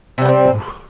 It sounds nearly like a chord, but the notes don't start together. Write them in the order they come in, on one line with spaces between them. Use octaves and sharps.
C3 G3 B3 C4